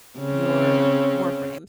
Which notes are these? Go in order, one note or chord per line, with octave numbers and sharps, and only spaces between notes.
C#3 C4